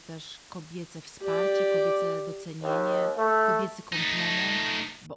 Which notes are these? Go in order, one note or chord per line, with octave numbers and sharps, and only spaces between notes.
G4 D5
D#2
A3
A3 D#4